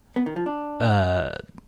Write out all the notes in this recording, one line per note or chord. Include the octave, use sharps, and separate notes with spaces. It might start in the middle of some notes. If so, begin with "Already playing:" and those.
B3
D#3
F3
D4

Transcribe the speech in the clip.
呃